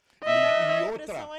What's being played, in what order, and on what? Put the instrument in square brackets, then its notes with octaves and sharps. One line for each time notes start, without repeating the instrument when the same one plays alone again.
[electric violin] D#5 E5